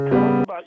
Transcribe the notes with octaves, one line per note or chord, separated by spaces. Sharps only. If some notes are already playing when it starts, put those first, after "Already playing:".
Already playing: C#3
G3 B3